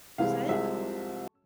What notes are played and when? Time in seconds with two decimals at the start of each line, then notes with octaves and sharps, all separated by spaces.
0.18 C2 C3 E3 G#3 F5
0.48 C2 C3 F3 G#3 E5